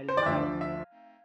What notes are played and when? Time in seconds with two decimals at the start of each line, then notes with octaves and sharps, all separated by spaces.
0.09 C5
0.17 D5
0.26 D2 D3 F3 E5
0.61 E5